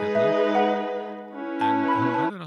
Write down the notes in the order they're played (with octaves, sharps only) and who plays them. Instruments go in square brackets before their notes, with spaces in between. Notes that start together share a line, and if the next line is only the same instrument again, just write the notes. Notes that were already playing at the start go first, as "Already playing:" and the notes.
Already playing: [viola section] G#3 D#4 G#4 B4
[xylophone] E5
F#5
[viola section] C#4 E4 B4
[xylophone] A5
B5
A5